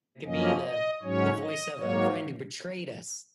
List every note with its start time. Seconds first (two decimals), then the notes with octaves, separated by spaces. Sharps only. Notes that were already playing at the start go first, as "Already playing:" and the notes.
0.25 F#2 F3 A#3 C#4 D#5
0.64 D#5
1.03 G#2 F#3 C#4 C#5
1.41 D#5
1.79 G#2 F#3 A#3 C#5